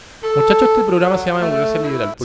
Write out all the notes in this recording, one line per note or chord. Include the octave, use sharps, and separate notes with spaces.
A4
F#3
A3
E4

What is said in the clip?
Muchachos, este programa se llama Democracia Liberal Sí.